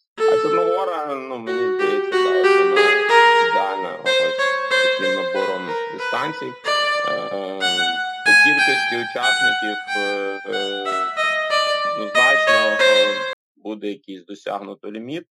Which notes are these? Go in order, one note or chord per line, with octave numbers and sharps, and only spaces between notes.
A4
F#4
G4
F#4
G4
G#4
A#4
C5
C#5
C5
C5
B4
A#4
B4
D5
F#5
G#5
G5
F#5
G5
F#5
E5
D#5
D5
D#5
C#5
C5